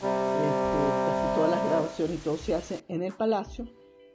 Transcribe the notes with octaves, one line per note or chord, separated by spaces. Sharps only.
C3 G3